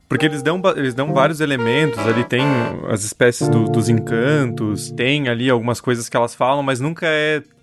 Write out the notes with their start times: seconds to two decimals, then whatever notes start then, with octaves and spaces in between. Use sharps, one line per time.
0.17 A#4 G5
1.07 D#3 G3 E4 G4 C5 F5
1.58 A#4
1.96 E3 G3 C#4 D4 E4
2.38 A3 C#4 D4 C5
3.41 A#2 D3 A#3 F4 A4 F5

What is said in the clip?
Porque eles dão, eles dão vários elementos, ali tem as espécies do, dos encantos, tem ali algumas coisas que elas falam, mas nunca é